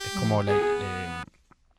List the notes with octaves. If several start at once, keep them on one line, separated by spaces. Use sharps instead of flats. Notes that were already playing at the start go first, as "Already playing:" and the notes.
Already playing: G4
B3 G#4